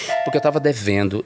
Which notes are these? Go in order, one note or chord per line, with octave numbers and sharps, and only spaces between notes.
D5 E5 F5 A5 A#5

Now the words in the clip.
porque eu estava devendo.